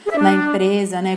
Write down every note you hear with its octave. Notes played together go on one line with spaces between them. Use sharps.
G#4
E5
D4